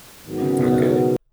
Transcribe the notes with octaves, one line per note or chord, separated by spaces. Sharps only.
G#2 D#3 F#3 B3 F#4
C#3
B2